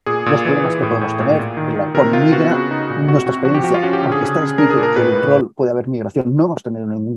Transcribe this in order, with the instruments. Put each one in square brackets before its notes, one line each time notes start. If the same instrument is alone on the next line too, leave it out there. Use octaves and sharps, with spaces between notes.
[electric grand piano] A#2 G#4
A#2
E3
E3
A2
A2
A#2
A#2
D#3
D#3
C3 A#4
C3 F4
B3 F#4
C#3
D#4
A#2
C3 F#4
C3 F#4
F3 F#4
G4
F3 F#4
F4
C#4 F#4
G4
D3
G#4
C#3
C#3
D4 A#4
G#4
A#2
A#4
A2 B4
A2